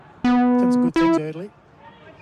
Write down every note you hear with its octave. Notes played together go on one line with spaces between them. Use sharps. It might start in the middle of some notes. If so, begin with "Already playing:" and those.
B3
E4